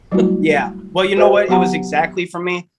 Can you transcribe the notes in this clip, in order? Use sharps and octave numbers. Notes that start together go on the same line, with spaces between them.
F#3 G3 A3 E4 F#4
F#4 B4 C5 D#5 E5 G#5
F#3 B3 G4 F#5 A5 A#5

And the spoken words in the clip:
Yeah. Well, you know what? It was exactly for me.